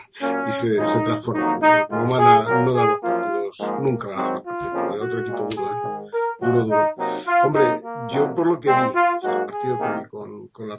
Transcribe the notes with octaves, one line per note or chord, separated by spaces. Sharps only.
A#2 F#3 A#3 C#4
F#2 F3 G#3 D#4
F2 D#3 F#3 A#3 D#4
D#4
G#2 D#3 G#3 F4
G#4
A#2 F#3 A#3 A#4
G#4
F#2 F3 A#3 F4
G#2 F3 G#3 A#3
G#2 D#3 F#3 C4
F4
F2 C#3 F3 A#3
F#4
A#2 G#3
G#4
G#2 D#3 G#3
A#4
A#2 F3 G#3 F#4
D#4
C3 F#3 A#3 D#4
F4
C3 F#3 A#3 D#4
A#3
F2 C3 F#3
A#2 G#3 C4
F4
G#2 F#3 A#3 F#4
G#4
C3 D#3 A#3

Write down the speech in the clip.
y se, se transforman. ¿no? no van a, no dan los partidos, nunca van a dar los partidos, pero de otro equipo duro, ¿eh? Duro, duro. Hombre, yo por lo que vi, o sea, el partido que vi con, con la